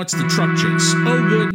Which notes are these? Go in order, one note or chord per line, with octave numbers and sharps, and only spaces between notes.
E3 F#3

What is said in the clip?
it's the truck chase. Oh, good.